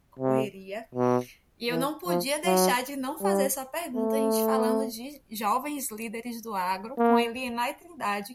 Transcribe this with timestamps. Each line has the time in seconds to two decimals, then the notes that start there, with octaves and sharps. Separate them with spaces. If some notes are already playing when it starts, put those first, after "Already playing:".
0.19 C3
0.95 B2
1.70 E3
2.07 F3
2.45 F#3
3.21 G3
3.96 A3
6.98 A#3